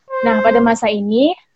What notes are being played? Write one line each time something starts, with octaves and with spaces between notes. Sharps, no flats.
C5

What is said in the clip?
Nah, pada masa ini